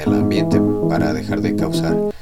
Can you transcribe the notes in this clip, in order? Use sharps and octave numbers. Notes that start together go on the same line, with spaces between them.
G#2
G#2
E3
G#2
G#3
E3
G#2
G#2
G#2
G#2
E3
E3
G#3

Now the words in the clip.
el ambiente, para dejar de causar